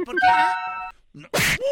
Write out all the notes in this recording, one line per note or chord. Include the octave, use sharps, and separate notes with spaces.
G6
F#5
A#5
E6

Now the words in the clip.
¿Por qué nada?